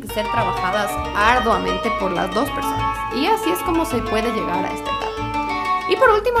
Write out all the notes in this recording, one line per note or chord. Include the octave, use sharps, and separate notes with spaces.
A#4
G4
G4
F#4
D#5
D4
A#4
D#5
D#5
A#4
D#5
F#4
D4
D#5
D#5
C#4
A4
C#4
C#4
A4
A4
C#4
C#4
A3
A3
F4
A3
D4
D4
A4
C#5
A4
D4
D4
F#4
F#4
F#4
A4